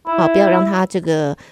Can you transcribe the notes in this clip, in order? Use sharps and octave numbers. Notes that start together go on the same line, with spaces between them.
E4